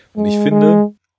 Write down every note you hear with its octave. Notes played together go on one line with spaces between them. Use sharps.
G#3
G#3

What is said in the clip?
Und ich finde,